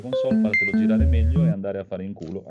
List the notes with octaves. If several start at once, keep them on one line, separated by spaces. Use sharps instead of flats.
C5
A3
C7
A3
D#2
E3